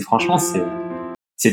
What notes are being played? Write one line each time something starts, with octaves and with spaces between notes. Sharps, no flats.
F3
F3
E4
F3
C4